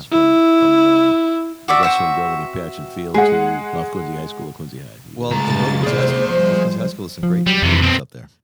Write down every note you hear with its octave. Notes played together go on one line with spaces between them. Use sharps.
E4
F#4 D5 E5
C4 F#4 E5
G#3 G#4 F#5
C#2 C3 G#3 A#5 A6
C3 A3 G#4 C5 D5
F3 G3 G#3
F3
F#3 G3
F2 C3 E3
B1 C4